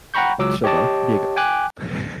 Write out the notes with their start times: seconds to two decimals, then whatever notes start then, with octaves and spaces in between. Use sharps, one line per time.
0.14 F#5 G5 A#5 B5 C#6 G6
0.39 C#2 F#3 D6 E6
0.64 G4 C#5 D#5 A5 D6
1.36 G5 G#5 D6 F#6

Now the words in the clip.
trzeba biegać.